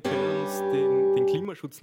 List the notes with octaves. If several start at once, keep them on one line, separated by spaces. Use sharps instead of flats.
G2 G3 C#4 G4